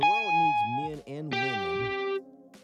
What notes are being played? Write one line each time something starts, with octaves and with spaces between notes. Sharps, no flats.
G#5
G4